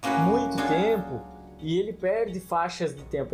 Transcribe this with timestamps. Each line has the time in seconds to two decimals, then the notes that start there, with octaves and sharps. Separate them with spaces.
0.03 A2 A#3 C#4 F#4 B4 F#5
0.58 F#3 D4 F4 G#4 A4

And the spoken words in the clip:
muito tempo e ele perde faixas de tempo.